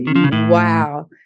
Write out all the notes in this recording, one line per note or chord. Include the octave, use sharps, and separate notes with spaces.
D#3
F3
C#3
A2